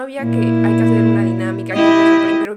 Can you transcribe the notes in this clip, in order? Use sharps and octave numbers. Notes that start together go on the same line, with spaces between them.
A#2 A#3 E4
E4 G4 D#5